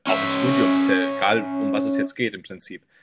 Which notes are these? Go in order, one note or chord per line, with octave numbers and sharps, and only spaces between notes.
C#4 E5